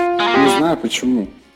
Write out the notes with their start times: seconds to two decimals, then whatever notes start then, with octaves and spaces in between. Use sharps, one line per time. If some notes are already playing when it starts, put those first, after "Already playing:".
Already playing: F4
0.20 G#3
0.28 A#3
0.34 G#3 G4
0.46 G3